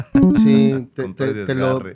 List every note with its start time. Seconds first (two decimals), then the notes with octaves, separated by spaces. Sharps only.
0.15 C#4
0.22 F#3
0.30 D4
0.38 A3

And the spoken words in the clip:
Sí, te, te- te lo,